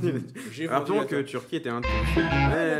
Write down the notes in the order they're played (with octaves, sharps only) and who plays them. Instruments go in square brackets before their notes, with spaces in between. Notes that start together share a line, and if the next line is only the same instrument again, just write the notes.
[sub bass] C2 [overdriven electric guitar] A2 C5
[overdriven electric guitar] D2 E3
[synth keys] E4 G6 G#6
[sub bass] C#2 [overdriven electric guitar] C#3 [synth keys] G#5 F6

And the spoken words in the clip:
J'ai Rappelons vendu la que Turquie était un de tes outsiders. Ah, la.